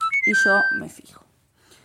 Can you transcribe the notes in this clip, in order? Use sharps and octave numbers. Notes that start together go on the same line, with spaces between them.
E6
C#7
C7
G6